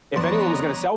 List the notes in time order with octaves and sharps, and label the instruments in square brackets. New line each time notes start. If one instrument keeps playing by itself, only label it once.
[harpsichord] E2 A5 [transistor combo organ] B3 D4 [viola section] C#5 D#5 A#5 [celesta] C6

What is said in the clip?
if anyone was going to sell